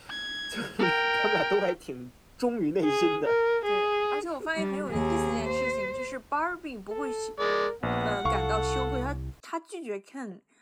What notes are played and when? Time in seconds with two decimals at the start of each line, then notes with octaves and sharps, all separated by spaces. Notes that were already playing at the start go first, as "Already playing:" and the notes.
0.10 G#6
0.79 A#4 G5
2.84 G#4
3.24 A#4
3.65 G#4
4.55 G3
4.90 D#2 G#4
5.46 C5
6.91 A4
7.40 G#3 A#4 D5
7.83 A#1 B3 F#5
8.25 C2 A4 F5 C#6